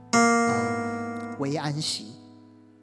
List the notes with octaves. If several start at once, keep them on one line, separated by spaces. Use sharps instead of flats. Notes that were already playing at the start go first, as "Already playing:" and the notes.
A#3